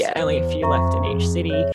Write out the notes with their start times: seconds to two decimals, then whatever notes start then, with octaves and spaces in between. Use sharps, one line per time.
0.19 E2 C5
0.62 F2 E5 A#5 C#6
1.06 F2 G#4
1.50 C#5 E5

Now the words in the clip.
Yeah. Only a few left in each city.